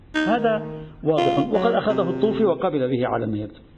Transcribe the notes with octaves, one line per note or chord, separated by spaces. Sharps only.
D#4
D#3
F4
F#3
C3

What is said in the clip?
هذا واضح. وقد أخذه الطوفي وقبل به على ما يبدو.